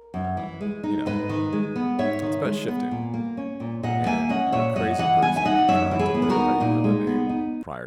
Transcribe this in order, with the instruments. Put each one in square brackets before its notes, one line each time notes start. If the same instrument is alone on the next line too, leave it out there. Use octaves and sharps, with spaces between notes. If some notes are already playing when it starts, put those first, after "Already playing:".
Already playing: [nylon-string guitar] A#4
F#2
E3
G#3
D#4
G#2 B4 D#5
D#3
G#3
B3
G#2 C#5 E5
D#3
G#3
B3
A#2
A#3
C#4
A#2
A#2 D#5 F#5
A#3 E5 G#5
C#4 D#5 F#5
A#2 C#5 E5
F#2 D#5 F#5
E3 D#5 F#5
B3 G#5
E5 G#5
D#4 D#5 F#5
F#2 C#5 E5
E3
G#4 B4
B3
B4
F#4 A#4
D#4
A#2 D#4
G#3
B3
D#4